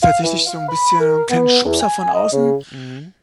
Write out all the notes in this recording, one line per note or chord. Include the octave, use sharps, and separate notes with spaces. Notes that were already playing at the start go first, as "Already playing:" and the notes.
F5
E3
F5
B5
A#4
B3
E2
G#5
D#5
C#3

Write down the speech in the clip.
tatsächlich so ein bisschen einen kleinen Schubser von außen. Mhm.